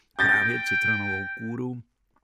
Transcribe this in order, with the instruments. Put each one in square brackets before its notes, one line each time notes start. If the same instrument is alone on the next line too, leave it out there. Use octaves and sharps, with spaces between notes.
[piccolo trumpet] G5 [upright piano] G6 A6 A#6